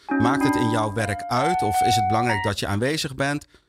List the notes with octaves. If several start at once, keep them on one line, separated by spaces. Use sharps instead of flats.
C#4 D#4 F#4 G#5
D4 G5 B5
F5
F#5 A5
F#5
A#5 A#6 B6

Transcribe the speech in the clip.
maakt het in jouw werk uit of is het belangrijk dat je aanwezig bent?